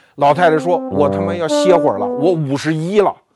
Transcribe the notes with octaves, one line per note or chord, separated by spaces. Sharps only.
C4
G2
D4
B3